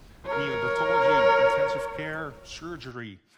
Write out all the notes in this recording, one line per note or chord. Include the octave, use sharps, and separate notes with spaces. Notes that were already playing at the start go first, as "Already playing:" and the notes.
A#4 C#5